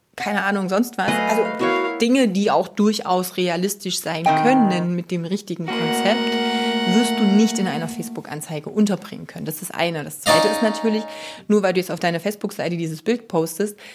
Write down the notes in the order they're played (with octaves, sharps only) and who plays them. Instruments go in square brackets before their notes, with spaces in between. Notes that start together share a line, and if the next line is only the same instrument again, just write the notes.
[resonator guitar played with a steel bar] F#5
[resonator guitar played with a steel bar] F#3 [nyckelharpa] A3 F5 [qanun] B4 D#5 [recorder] G#5
[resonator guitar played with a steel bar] B3 E4 C#5 [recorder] F#4 [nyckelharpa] A#4 F5
[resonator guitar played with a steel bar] B2 D#3 C4 D#5 G5
[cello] A3 [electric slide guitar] A#3 F#4 [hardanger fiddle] A#4 F#5
[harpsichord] C#4 D#4 D5 D#5 F5